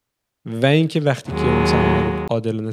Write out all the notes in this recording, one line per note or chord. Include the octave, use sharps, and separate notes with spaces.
D#2 F#3 G#3